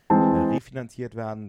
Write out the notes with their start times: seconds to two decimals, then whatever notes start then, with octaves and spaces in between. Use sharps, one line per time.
0.10 E3 G#3 C4 A5